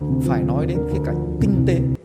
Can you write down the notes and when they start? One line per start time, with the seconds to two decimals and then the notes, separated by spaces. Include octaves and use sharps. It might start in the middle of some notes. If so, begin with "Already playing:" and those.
Already playing: D2
0.09 C3
0.25 F3
0.42 D2
0.58 D2
0.75 D3 A#4
0.91 D2
1.07 F3
1.24 D2
1.40 C2
1.57 C2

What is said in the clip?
phải nói đến khía cạnh kinh tế